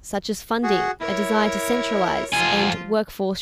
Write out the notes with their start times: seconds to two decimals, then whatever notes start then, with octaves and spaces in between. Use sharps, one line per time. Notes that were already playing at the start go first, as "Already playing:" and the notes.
0.63 F#4 G#4
1.01 E4 A#4 C#5
2.32 F2 F3 F4 G#5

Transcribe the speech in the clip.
such as funding, a desire to centralise, and workforce